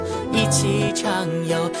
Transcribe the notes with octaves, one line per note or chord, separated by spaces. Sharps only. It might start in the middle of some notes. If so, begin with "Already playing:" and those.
Already playing: F2
F#2 C#3 C4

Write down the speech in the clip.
一起畅游。